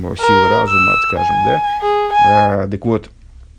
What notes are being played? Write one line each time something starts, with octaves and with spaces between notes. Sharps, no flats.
A#4
E6
G#5
G#4
G#5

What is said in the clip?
сил разума, скажем, да. Так вот,